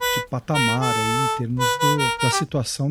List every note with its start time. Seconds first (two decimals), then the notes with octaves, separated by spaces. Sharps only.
0.01 B4
0.54 A#4
0.80 A4
1.60 B4
1.79 B4
1.99 A#4
2.19 A#4
2.33 G4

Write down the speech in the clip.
de patamar aí em termos do, da situação